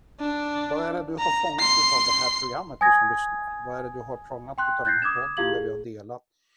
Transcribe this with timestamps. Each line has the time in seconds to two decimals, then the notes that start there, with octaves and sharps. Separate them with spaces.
0.20 D4
1.19 A#5
1.59 C6 C7
2.81 G#5 D#6 G#6 A#6
4.58 G5 C6 F#6
4.85 F#6 G6 A6 A#6 C7
5.02 D6 D#6 G#6 E7
5.37 E4 F4 G4 F5 G#6 F#7
5.49 G#4